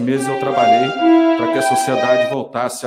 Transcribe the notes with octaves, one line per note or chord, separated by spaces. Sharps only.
G4
F5
E4
G5
D#5